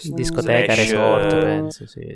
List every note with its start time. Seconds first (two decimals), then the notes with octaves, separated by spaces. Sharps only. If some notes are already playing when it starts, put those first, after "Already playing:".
0.12 E3
0.68 A2
1.06 D#3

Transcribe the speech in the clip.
Discoteca, slash, resort, penso, sì.